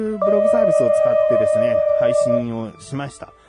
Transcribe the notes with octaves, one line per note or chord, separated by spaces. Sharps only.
D5 D#5